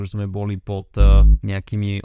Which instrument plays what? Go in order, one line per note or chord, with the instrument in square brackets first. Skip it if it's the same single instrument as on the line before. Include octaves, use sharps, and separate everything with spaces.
[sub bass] G#1